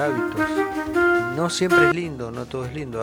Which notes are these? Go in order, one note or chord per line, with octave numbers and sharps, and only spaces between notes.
D#4
F4
D#4
G4
D#4
F4
F4